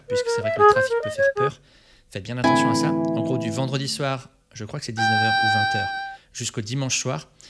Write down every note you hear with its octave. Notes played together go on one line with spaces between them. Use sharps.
B4
A#4
E5
G#4
C5
A#4
D#5
C#5
G#4
A2 D3 E3 C4 E4 G#5
G5